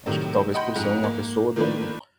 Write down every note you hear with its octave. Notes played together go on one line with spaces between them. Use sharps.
A2 C3 D#3 F#3 G3
D#5 F#5 G5 B5 C6 G6
F2 G#2
A#3
D#3 F3 A3 A#3 D4 B4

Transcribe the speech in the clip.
Acho que talvez por ser uma pessoa de um,